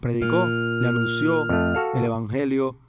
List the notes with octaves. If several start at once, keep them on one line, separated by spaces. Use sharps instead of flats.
A#2 F6
F2 A3
F#4 A4 F5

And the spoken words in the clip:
predicó, le anunció el Evangelio